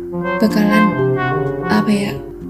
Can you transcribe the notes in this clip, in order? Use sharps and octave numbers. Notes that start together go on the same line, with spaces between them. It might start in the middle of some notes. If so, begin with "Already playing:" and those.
F3
F#3 C5
F3
F3 C5
C3
C3 F#4
D#3
C#3
F3 F#4
C#3
C#3